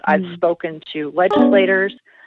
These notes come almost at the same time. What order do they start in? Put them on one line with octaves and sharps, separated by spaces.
G#4 D5 D4 B3 C#5